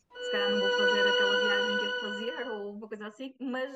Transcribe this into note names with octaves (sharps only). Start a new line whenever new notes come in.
B4 F#6